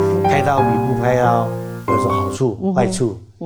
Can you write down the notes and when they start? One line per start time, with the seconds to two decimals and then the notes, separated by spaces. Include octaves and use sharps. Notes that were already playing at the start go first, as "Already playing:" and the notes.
Already playing: G2 E3 G3
0.24 G5
0.57 C2 A#2 G3 G#5
1.22 A#2 F3 A#3
1.88 G2 G3 C4 C6
2.10 C#6